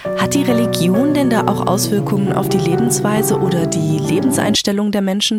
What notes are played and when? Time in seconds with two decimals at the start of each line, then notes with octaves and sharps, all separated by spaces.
0.05 F#3 D5
0.20 B2
0.35 F#3
0.50 B2 D5
0.64 F#3
0.79 B2
0.94 F#3 C#5
1.09 B2
1.24 F#3
1.38 B2 A4
1.53 F#3
1.68 B2
1.83 E3
1.97 C#3
2.13 C#3
2.27 G3 F#4
2.42 E3
2.49 G4
2.57 C#3
2.71 C#3 F#4
2.86 G3
3.01 E3
3.16 C#3 G4
3.31 C#3 A4
3.45 G3 G4
3.60 G3 E4
3.75 A2
3.90 G3
4.05 A2 D4
4.16 G3 C#4
4.27 D4
4.34 A2 C#4